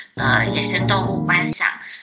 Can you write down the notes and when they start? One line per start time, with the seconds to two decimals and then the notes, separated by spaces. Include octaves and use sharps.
0.17 C2 A#2 G3 D4 F4
0.46 A#2 G3 D4 G#4
0.75 C2 A#2 G#3 D4
1.05 F2 D#3 G3 A#3
1.35 D#3 A#3 D#4